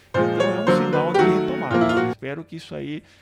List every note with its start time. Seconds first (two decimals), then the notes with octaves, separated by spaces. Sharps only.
0.14 A#2 F3 G#3 C5
0.40 C#5
0.67 D3 F#3 A#3 C5
0.93 B4
1.14 G4
1.19 D#3 F#3 A3 F#4
1.70 A#2 F3 A#3 F4
1.81 E4
1.89 F4
1.97 F#4